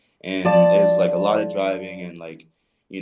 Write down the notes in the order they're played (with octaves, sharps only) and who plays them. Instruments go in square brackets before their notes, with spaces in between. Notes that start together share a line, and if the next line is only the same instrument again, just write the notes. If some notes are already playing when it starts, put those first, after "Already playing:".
[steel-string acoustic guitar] F3 D5 A5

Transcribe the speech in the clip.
and it's like a lot of driving and like you